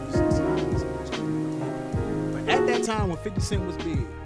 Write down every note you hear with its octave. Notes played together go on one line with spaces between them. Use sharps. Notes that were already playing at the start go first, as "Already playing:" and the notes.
Already playing: C3 D#3 C#4
D#4 F4
D#3
E4 F#4
C3
D#3
C3
D#3
A4
A#2 F#4 G#4